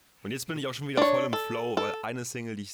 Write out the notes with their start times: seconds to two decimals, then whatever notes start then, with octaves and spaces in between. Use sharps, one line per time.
0.97 D4 C#5
1.33 A4
1.77 A4